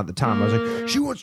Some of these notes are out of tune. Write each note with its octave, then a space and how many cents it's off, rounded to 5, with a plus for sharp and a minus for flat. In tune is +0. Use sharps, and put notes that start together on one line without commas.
A#3 -5